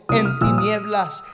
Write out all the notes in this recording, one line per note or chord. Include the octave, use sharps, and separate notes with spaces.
C2 D#6
F6
A#2 F3 E6
D#6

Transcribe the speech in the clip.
en tinieblas.